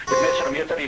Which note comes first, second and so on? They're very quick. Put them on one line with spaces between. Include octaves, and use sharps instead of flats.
F#4 C5 G4 G#5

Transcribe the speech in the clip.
ja mēs varam iet arī